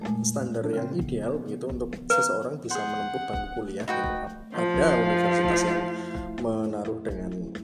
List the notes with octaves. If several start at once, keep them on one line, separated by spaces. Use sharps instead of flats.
A#2 G#3 A3
C#3
B4 F5 A#5
G#4 C5 F#5
D#4 F#4 B4 G5
F3 F5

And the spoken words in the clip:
standar yang ideal gitu untuk seseorang bisa menempuh bangku kuliah gitu? Ada universitas yang menaruh dengan